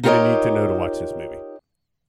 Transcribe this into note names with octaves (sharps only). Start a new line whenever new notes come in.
D#4 F4 G4 A#4 C#5 D#5